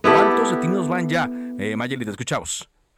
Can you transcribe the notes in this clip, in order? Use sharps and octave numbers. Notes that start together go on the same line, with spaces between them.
B3 E4 G4 A4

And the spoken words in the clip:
¿Cuántos detenidos van ya? Eh, Mayeli, te escuchamos.